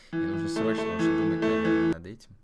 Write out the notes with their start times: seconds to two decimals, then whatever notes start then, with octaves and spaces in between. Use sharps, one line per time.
0.13 E3
0.33 E3
0.56 A3
0.78 A3
0.99 E3
1.22 E3
1.42 A3
1.65 E3